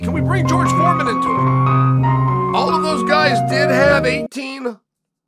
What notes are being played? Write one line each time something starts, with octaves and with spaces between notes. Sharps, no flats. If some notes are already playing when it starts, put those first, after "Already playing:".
Already playing: F2
C3
C4 C6
C#6
F3
D#6
C4 C#6
C6
C3
C#6
C3 D#6
C#2
A#5
C6
F#3 C6
C#6
F#3
D#6
A#3 C#6
F#5
C3
F5
F#3 D#5
D#2
A#3